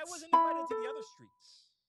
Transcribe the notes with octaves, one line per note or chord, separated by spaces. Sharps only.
E4 B5
A4